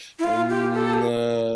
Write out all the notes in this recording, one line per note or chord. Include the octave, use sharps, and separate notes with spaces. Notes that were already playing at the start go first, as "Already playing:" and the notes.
E4
F4
G4
A4
G4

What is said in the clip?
Mm,